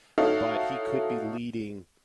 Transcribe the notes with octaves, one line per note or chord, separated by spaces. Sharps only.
D#4 E4 F#4 A4 C#5 F5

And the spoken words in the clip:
but he could be leading